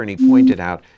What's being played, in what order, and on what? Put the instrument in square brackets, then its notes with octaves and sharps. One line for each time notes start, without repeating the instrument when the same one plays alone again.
[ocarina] C4